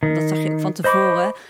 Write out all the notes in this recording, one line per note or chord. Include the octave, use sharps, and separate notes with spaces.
D#3
C5 D#5 B5 C#6 D6